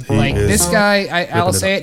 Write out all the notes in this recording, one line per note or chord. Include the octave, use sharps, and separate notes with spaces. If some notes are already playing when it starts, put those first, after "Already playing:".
C#3
C#2
D#2
F3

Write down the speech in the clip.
He like this guy, I, I'll ripping it say it.